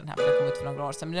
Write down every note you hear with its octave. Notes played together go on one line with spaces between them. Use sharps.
G#4 B4 D5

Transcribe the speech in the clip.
den här, för den kom ut för några år sedan. Men det